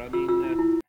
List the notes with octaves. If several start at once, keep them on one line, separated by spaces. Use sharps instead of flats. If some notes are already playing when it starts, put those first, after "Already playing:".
F4 E6
F4 E6
E4
E4